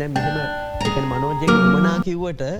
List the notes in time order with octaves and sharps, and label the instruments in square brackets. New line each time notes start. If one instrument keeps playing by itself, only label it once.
[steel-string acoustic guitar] D4 [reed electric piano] G5
[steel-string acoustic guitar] G#4 A#5
[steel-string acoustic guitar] D#2 A#3 A#4 [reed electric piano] F#3 D6 F6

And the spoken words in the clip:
දැන් මෙහෙම එක මනෝජයක උමනා කිව්වට